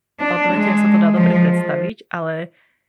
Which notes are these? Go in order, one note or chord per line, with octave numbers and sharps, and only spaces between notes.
D4
G#3
F3